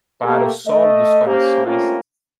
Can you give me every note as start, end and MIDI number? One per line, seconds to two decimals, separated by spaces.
0.24 0.50 57
0.24 0.50 58
0.24 0.50 67
0.67 1.22 57
0.67 1.22 75
1.27 1.63 58
1.27 1.63 61
1.27 1.63 67
1.27 1.63 72
1.66 1.99 55
1.66 1.99 57
1.66 1.99 58
1.66 1.99 60
1.66 1.99 61
1.66 1.99 65